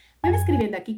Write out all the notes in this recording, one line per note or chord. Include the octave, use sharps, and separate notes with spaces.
F#2 G#5